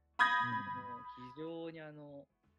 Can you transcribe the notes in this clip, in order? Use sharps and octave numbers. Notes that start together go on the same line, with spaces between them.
B5 D#6 G6 G#6 A#6